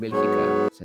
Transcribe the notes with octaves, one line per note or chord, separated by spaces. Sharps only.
G#2 F#3 B3 C#5